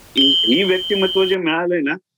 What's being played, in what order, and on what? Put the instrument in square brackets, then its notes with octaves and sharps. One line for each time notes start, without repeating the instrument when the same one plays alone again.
[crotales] F#7 G7